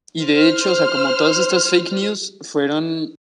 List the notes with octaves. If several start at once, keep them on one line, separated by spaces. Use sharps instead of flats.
C5 F6